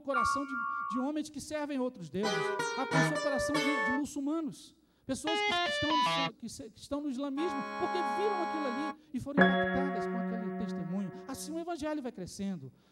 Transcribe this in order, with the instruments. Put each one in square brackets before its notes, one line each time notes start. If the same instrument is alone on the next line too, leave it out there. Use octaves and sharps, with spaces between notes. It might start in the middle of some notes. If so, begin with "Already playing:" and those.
[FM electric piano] C#6 D6 F6
[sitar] G#3 G4 B4
A#4
D#3 B3 A#4
D5
D4 A4 C#5
[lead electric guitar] G#4
F4
D5
B3
E3
[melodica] G#3 C#4 G#5 C#6
[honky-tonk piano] F#3 C#5 F5 G#6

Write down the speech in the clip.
coração de, de homens que servem outros deuses, alcançou o coração de, de muçulmanos. Pessoas que, que, estão no, que, que, estão no islamismo, porque viram aquilo ali e foram impactadas com aquele testemunho. Assim o evangelho vai crescendo.